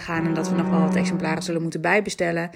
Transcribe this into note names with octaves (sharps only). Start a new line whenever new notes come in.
D#3 E3 F#3 G3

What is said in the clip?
gaan en dat we nog wel wat exemplaren zullen moeten bijbestellen bestellen.